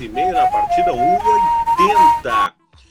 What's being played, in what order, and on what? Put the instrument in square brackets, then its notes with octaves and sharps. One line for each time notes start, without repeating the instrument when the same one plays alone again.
[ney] F#5
F#5
G#5
F5
F#5
F5
G#5
A#5
A#5
C6
G#5
A#5
C#6